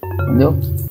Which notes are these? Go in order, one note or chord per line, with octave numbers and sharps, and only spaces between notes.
F#2
F2
C#3
A#2
E2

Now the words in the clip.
Entendeu?